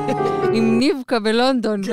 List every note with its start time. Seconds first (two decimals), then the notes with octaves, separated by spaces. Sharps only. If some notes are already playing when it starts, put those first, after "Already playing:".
Already playing: D3 G#4
0.17 F3 A3 C4 G4
0.42 C3 F#4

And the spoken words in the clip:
עם ניבקה בלונדון כן.